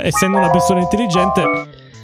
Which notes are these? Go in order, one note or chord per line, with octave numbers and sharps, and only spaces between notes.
G#5 C#6 D#6 A#6 D7
C5 E5 G5 A#5 C#6 G#6
C5 F5 F#5 B5
D#5 E5 F#5 G5 C6 D6
D4 B4 E5 D6 E6 C#7